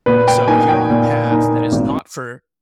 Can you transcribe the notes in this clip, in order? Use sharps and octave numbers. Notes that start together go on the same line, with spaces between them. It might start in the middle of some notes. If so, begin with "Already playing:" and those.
A#2 B4
G5
A#3 D#4 G#5
G5
A#2
A#3 D#4
G#1